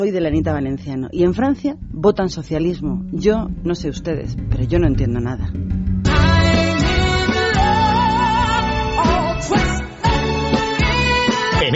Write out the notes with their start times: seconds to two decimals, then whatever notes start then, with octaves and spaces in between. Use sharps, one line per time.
0.23 G#2
0.32 F#2
0.63 F2
1.17 G#2
1.27 F#2
1.82 A#2
1.90 B2
2.06 B2
2.22 D3
2.54 D#3
2.70 F#3
2.85 F#3
3.18 F3
3.27 F#3
3.38 F3
3.49 F3
3.57 D#3
3.65 F3
3.80 F3
3.96 D#3
4.12 B2
4.25 A#2
4.38 G#2
4.51 A#2
4.75 G#2
4.84 A#2
4.94 G#2
5.39 F2
5.55 F#2
5.70 F#2
5.87 F#2
6.18 F#2
6.97 F2
7.11 F2
7.52 G#2
7.60 F#2
8.40 F#2
8.56 G#2
8.66 A#2
8.77 B2
8.87 D3
9.19 B2
9.35 D3
9.51 D#3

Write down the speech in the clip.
hoy de Elenita Valenciano. Y en Francia votan socialismo. Yo, no sé ustedes, pero yo no entiendo nada. En